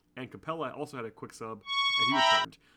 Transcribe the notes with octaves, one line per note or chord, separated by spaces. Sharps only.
C#6
E5 G5 A#5 B5